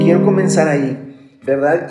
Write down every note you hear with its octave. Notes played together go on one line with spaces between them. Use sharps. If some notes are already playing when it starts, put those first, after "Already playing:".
Already playing: D#3 G3 C4 D#4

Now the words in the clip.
quiero comenzar ahí, ¿verdad?